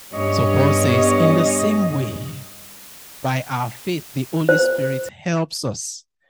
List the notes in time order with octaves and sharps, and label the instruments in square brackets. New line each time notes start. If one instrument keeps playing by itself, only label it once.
[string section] G2 C#4 [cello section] B3 C#5 [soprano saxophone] D#5
[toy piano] C5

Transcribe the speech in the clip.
So Paul says, in the same way, by our faith, the Holy Spirit helps us